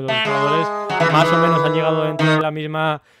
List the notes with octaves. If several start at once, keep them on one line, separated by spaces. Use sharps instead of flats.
A3
G#3
F#3
E3
D#3
E3
D#3